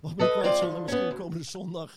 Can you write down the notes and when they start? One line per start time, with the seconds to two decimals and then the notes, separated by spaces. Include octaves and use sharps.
0.19 A4 B4 D#5
0.43 G#3 C4 F4 D5 F5
0.62 D3 F3
0.88 B3 C#4
1.11 D2